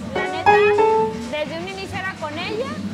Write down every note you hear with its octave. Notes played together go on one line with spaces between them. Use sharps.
F#4 F#5
G#4 G#5
A4 A5